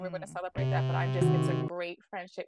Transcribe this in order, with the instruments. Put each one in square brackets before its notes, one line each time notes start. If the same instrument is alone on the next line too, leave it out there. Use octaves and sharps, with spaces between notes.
[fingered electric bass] C3
[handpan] D#3 F#4